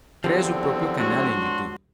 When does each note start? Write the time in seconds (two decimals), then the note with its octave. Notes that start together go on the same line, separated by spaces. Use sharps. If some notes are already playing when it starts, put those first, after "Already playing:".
0.24 E2 D3 F3 C4 G4
1.00 G#2 D4 F#4 C#5 F#5 C6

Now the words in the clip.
cree su propio canal en YouTube.